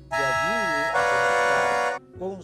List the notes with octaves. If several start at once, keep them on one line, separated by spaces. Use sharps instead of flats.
E5 G#5 A#5
B4 C#5 D5 F5 F#5 A#5